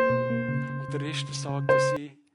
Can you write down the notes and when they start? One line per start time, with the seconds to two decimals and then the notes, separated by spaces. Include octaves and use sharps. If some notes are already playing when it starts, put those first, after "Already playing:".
Already playing: A#3 C5
0.10 B2
0.30 A#3
0.49 C#3
0.70 C#3
0.88 C#3
1.08 C#3
1.29 C#3
1.49 C#3
1.69 C#3 C5